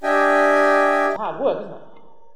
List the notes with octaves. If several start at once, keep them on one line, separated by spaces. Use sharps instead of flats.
D4 G4 D#5 E5 G5 G#5